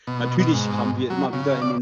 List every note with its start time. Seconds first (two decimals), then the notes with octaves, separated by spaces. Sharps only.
0.07 B2
0.22 B2
0.40 B2
0.54 G#2
1.10 F#3
1.33 C#3
1.62 D5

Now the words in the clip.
Natürlich haben wir immer wieder in den